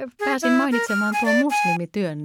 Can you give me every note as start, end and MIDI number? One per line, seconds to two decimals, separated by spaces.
0.20 0.33 68
0.42 0.64 64
0.72 0.88 70
0.88 1.11 89
1.13 1.24 80
1.26 1.41 74
1.50 1.74 80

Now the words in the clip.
pääsin mainitsemaan tuon muslimityön,